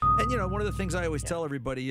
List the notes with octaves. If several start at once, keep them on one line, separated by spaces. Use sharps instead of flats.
B1 G#2 C#3 D#6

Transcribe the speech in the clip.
And you know, one of the things I always tell everybody